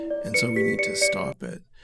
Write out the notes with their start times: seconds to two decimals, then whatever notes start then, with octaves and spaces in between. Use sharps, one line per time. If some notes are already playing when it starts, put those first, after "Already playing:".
Already playing: E4 D5
0.10 D5
0.34 B4 C#7
0.56 G4 B6
0.79 D5 C#7
1.01 D5 C#7